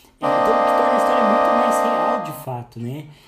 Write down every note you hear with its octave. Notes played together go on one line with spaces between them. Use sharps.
A#3 C4 D4 D#5